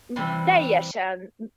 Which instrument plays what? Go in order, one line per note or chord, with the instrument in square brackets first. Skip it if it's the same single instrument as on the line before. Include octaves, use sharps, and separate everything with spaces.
[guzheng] C3 E3 G3 C6